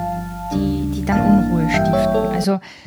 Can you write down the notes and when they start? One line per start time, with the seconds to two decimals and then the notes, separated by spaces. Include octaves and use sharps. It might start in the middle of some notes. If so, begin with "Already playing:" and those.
Already playing: G1 G2 F3 F5 A5
0.51 D2 C#3 G3 D4
1.12 A1 G2 E3 A#3 D4 F5 A5
1.74 A1 G2 E3 G3 A#3 E5 G5
1.93 C#5 E5
2.14 A4 C#5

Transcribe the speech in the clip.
die, die dann Unruhe stiften. Also